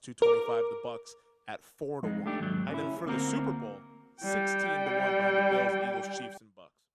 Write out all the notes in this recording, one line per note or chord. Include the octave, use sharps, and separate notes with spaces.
A#4 D6
F2 G#3 D#4
A3 D4 G4
D#2 G#2 F#3
C#4 E4
D2 A#3 C4 F#4 A#4
G3 G5